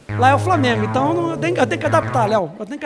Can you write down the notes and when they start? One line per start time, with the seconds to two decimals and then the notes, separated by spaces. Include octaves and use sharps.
0.09 G#2
0.53 A2
0.75 A2
0.98 C#3
1.19 D3
1.41 B2
1.58 G#2
1.64 A2
1.86 A2
2.02 A2
2.08 B2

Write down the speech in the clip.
lá é o Flamengo, então eu tenho, eu tenho que adaptar, Léo, eu tenho que